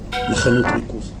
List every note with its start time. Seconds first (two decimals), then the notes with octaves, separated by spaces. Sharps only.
0.13 B4 F#5 F6 G6
0.36 F#6
0.64 F2 F#3 D4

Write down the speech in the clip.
מחנות ריכוז.